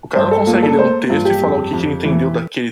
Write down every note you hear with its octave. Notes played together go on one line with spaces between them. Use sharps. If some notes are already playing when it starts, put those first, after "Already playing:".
G2 C5
A4
A#3 F4
A4
A#3 C5
G2 F4
G4
F2
F2
E3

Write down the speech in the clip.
O cara não consegue ler um texto e falar o que, que ele entendeu daquele